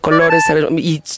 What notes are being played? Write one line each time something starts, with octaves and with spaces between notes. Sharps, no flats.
D5
C#5
A5